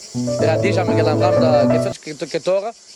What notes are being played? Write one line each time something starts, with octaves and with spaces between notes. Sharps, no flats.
B2
D5
A2 E5
C#5
A2
B4
A2 A4
A4
B4
A2
D5
D5
B2 C#5
D5
B2
E5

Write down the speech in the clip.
ραντίζαμε για να βγάλουμε τα και φέτος και, και τώρα,